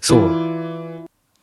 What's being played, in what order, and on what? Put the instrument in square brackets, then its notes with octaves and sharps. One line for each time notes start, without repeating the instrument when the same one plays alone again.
[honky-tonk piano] E3 [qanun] E4 F4 D5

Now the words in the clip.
そう。